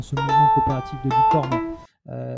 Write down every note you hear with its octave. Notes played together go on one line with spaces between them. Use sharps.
A#4
A4
G4
A4
F4
F4
E4